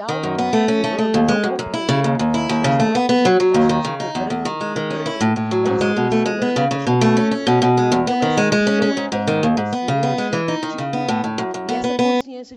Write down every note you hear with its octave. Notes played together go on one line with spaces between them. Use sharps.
D#3
F#2
B3
A3
C#4
A3
A3
D#2
G#3
F#2
F#2
E4
C#3
D#2
D#2
E4
D#2
C#3
A3
B3
B3
F#3
F#3
D#2
D#3
C#3
D#4
E2
E2
D#3
G#3
D#3
C#4
E4
A2
A2
F#3
G#2
G#3
B2
A3
G#3
B3
C#3
C#3
B2
A3
C#4
C#4
B2
B2
G#3
E2
B3
D#3
G#3
G#3
C#4
C#4
G#2
G#2
D#3
D#2
G#2
B3
C#3
B3
G#3
E3
D#4
D#3
C#3
B3
A2
A2
F#2
F#2
B3
B3
B3